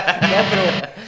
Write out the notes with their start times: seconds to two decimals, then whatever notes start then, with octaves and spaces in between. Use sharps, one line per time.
0.22 G3 A3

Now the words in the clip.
no, pero